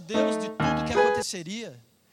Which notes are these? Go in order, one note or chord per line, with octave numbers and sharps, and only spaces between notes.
A3 D#4
D#2 G#5
G#4 B4 G#5